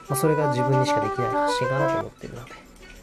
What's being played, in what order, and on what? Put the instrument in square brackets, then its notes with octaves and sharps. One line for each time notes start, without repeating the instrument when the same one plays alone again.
[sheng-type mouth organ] G4
B4
D4
D4
D4
D4
G4
G4
D4
B4
C5
E4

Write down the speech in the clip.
まあ、それが自分にしかできない発信かなと思ってるので、